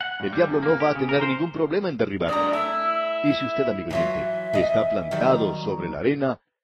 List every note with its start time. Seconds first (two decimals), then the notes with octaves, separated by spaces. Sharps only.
0.01 F#5
0.20 G2
0.33 G3
0.48 E2
0.63 A#3
0.80 G4
0.95 C#3
1.09 A#4
1.21 C5
2.29 B1 D3 D5 A#5 D#6
2.53 A3 E4 E6
3.25 E5
3.91 E3 F#3 F4 E5
4.53 E3 D#5
5.11 D#3 F#3 G3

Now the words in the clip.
el diablo no va a tener ningún problema en derribarnos. Y si usted, amigo oyente, está plantado sobre la arena,